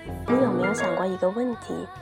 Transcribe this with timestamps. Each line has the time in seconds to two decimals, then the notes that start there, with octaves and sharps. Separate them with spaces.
0.05 G1 F2
0.28 B1 G#3 B3 G#4 A#4 B4 D6
0.40 B2 D3
0.63 E3 F6 C7
0.78 C#5 D#5 G#6